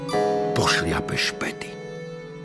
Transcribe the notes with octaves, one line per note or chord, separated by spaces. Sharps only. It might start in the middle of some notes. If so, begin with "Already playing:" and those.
G#2 B5 D6